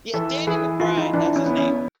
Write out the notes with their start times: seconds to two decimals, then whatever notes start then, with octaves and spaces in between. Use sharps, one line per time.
0.14 E3 A4
0.47 E3 G#4
0.80 E3 F4
0.97 D#4
1.13 E3 D4
1.36 C#4
1.46 B3
1.58 C#4